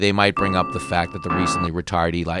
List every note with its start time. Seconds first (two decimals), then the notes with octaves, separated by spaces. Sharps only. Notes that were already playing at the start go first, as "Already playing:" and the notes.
0.37 C#2 C3 F3 G#3 C#4 D6
1.30 D2 C3 E3 A3 C#4 D6
1.46 D6